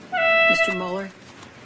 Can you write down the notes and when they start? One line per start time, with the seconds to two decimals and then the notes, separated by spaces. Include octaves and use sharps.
0.12 F#5
0.17 E5
0.57 E5